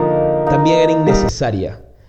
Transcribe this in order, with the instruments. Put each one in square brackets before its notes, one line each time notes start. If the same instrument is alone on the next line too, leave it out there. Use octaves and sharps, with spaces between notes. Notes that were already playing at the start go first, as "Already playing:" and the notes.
Already playing: [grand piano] D3 F3 [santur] A#3 D#4 A#4
[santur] A#3 D#4 A#4
[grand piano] G3 [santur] A#3 D#4 A#4